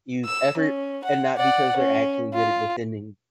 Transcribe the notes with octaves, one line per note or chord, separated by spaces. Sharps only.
E6
C#4
F#5
D5 F#5
C#4
F4